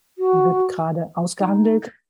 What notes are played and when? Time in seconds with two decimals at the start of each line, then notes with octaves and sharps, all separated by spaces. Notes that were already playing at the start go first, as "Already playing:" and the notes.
0.18 F#4
1.40 D#4